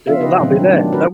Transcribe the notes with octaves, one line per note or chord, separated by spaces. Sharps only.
F3 B3 F4 E5 F5
C#3 D#4 G4 B4 D#5
A#2 D3 F3 F#3 C4 C#4
D#3 F#3 G3 D4
F#3 A3 B3 D4 D#4
F#4 A#4 B4